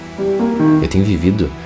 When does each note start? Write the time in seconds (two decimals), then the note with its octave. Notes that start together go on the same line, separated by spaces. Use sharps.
0.18 G3
0.39 A#3
0.59 D#3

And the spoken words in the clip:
Eu tenho vivido